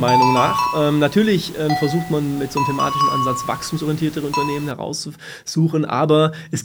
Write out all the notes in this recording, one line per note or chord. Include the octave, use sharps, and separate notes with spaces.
A5
B5
C#6
B5
F#5
B5
C#6
C#6
B5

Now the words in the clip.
Meinung nach. Ähm, natürlich ähm, versucht man mit so einem thematischen Ansatz wachstumsorientiertere Unternehmen herauszusuchen, aber es